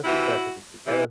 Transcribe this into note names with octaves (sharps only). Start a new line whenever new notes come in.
C3 E3 E4 F#4
C3 E3